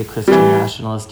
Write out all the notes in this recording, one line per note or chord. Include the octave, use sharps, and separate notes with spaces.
E3 G3